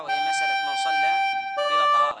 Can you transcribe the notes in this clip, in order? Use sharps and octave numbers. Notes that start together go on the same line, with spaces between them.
G5
D5